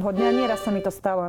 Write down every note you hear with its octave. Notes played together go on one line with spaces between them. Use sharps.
G4 D5